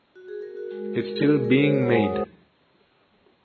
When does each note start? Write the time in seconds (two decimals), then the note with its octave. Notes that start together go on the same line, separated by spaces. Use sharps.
0.16 F#4
0.28 G#4
0.41 F#4 A#4
0.57 F#4
0.71 G#3
0.86 F#4
1.00 F#4 A#4
1.15 G#3 G#4
1.30 G#3
1.44 G#3 A#4
1.54 C#5
1.59 G#3 C5
1.74 F#4 C5
1.82 F#5
1.88 G#3 G#5
2.04 G#3 D#6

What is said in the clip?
It's still being made.